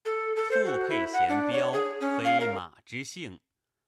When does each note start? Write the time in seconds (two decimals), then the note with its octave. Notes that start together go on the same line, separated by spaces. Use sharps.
0.05 A4
0.36 A4
0.51 C5
0.65 F#4
0.89 E4
1.13 F#5
1.29 D4
1.53 C#5
1.73 G#4
2.01 C#4
2.25 F5
2.40 A#4